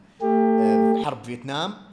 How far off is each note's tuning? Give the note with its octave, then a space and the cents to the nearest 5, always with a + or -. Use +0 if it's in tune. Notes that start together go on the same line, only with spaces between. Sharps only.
A3 +35 G4 +25